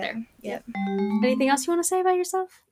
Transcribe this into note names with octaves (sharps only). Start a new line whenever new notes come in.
G3
G4
G#3
A3
C4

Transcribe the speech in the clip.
There. Yep. Anything else you want to say about yourself?